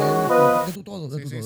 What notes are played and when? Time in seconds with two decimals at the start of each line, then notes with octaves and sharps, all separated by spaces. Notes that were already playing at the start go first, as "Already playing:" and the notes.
Already playing: D#3 G#3 C#4 F#4
0.25 F3 B3 F4 B4 D#5